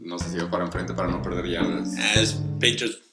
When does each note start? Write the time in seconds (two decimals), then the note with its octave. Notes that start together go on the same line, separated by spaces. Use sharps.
0.20 F2 E3
0.74 A#1
1.08 E1 C2
1.60 F#3 A#3 C#4 D4
2.15 G#2 D3